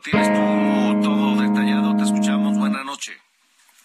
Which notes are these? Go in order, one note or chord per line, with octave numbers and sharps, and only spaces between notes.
G#3 A#3 D#4